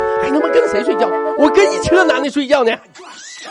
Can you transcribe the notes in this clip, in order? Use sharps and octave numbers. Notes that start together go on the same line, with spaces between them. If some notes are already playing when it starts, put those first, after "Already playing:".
Already playing: F#4 A4 C#5
E4 G#4 B4 D5
C#5
D5
D#5
D4 F4 A4 E5
F5
E5
D#5
D4 F4 A4 D5
D5
E4 A4 C5 D#5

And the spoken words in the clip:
还他妈跟谁睡觉？我跟一车男的睡觉呢。